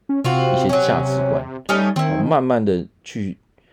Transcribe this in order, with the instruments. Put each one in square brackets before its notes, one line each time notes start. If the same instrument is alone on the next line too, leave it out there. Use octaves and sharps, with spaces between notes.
[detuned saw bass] C#4
[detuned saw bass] C3 [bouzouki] C4 F4 F#4
[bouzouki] F#3 C#4
[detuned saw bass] G3 [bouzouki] A3 C#4 D#4
[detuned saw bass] D#3 [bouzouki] C4 E4